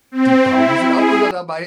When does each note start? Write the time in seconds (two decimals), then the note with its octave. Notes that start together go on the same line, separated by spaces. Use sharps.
0.12 C4
0.49 E4
0.91 G#4